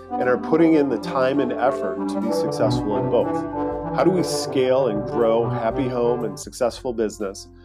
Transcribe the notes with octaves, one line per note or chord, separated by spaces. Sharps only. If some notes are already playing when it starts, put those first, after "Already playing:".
Already playing: G4 C5
B3 D4
A3
B3 G4 C5
F3
F3 D4
G3
F3 G4 C5
G3
A3 D4
A3 G4 C5
G3 D4
G3
E3 F4 B4 D5 A5
D3
B2 D4
C3 F4 B4 D5 A5
E3 D4
D3 F4 B4 D5 A5
E3 D4
E3
D3 F4 B4 D5 A5
D3
C3 G4
C3
D3 D5 G5 D6
B2
D3 G4
B2 D5 G5 D6
C3 G4
D3 D5 G5 D6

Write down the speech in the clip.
and are putting in the time and effort to be successful at both? How do we scale and grow happy home and successful business